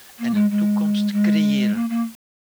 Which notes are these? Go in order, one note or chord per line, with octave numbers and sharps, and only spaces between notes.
A#3
G#3
G#3
G#3
A#3
A#3